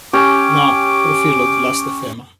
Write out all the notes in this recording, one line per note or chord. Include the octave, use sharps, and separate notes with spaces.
C#4 G4 D6